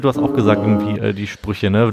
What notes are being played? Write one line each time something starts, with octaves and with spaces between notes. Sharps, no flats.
D3
C#3
F#2
G2
G#2